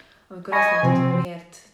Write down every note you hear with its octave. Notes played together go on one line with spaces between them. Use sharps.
D#5 G#5 B5 C#6 A#6
C3 F3 C4